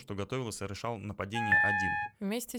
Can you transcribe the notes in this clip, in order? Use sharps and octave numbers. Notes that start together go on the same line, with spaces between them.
G#5
A6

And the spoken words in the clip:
что готовился и решал нападение один. Вместе